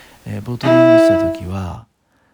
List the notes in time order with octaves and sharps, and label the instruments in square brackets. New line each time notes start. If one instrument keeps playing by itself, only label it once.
[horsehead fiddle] E4